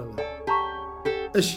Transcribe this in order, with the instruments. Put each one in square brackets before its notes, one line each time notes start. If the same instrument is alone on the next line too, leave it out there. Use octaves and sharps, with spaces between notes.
[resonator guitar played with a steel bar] A4 [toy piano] D5 G#5
[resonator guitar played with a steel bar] G4 [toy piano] A5 A#5 C#6
[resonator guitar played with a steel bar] G4 A4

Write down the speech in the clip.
hulle. Is